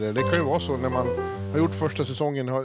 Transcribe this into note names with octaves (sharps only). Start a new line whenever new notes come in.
G2 C5
F2
C5
B4
G4
G2